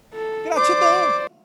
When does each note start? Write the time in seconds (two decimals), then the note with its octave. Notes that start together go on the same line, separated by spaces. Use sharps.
0.13 A4
0.57 C5 D5 D6